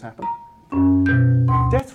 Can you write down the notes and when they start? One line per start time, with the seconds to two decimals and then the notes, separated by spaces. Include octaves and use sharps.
0.22 A#5
0.72 F#2 C#4
1.06 B2 G6
1.48 D2 C6